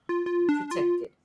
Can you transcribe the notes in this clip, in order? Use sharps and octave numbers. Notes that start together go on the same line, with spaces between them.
F4
F4
D4
F4